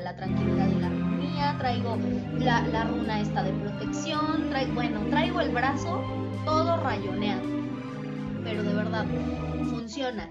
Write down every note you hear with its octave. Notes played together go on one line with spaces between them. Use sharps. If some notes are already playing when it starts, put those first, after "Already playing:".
F2 C3 F3 G#3 C4 D6
C3 F3 C4 D#6
G#2 G3 B3
D#2 D#3 G#3 B3 D4 F6
D#2 D#3 G#3 C4
C3 G3 D4 F6
D#2 D#3 B3 D4 D#6
D#2 D#3 B3 D4 D6
G#2 G3 C4 C6
G#2 G3 C4 C6
B2 B3 D4 C6
D6
D3 G#3 C4 D6
G#2 F3 B3 F6
D#2 D#3 B3 D4 D#6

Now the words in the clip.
la tranquilidad y la armonía, traigo la, runa esta de protección, bueno, traigo el brazo todo rayoneado. Pero de verdad, funciona.